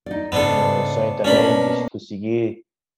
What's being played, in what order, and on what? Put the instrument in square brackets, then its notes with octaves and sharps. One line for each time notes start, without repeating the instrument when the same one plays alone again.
[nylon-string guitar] D#4 D5
[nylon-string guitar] G#2 C#3 [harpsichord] B3 D4 A4
[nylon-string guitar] B2 A#3 D5 [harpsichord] C#4 D4 B5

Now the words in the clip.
o meu sonho também de conseguir